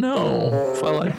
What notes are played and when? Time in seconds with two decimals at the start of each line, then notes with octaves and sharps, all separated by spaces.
0.14 A#2
0.51 C#3
0.64 C3
0.77 C3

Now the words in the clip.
know if I like